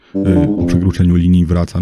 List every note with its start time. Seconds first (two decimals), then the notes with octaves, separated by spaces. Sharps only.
0.15 G2
0.25 G2
0.36 D3
0.46 G#2
0.57 F2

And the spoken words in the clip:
yy, po przekroczeniu linii wraca.